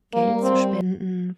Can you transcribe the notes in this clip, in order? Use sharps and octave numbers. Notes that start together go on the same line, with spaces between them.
G3 A#3
C4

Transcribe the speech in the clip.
Geld zu spenden,